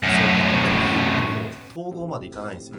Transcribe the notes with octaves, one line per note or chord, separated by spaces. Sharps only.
F#2 A2